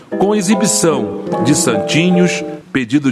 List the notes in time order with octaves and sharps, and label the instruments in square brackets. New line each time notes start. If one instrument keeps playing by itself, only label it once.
[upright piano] G3 [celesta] E4 G4 B4 D#5
[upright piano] G#3 [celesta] C5 E5 G5 B5
[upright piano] G3 [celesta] D#4 G#4 B4
[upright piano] F3
[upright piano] F#3 [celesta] A#4 D#5 G#5 C#6
[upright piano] E3
F3
E3
[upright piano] E3 [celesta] A4 D5 G5
[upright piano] F3
[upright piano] F3 [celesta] A4 D5 G5
[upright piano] D#3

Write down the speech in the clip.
com exibição de santinhos, pedido